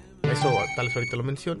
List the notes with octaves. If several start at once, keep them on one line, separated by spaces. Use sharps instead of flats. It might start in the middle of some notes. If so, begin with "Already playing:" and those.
D3
G5
C#7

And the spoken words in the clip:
eso tal vez ahorita lo menciono.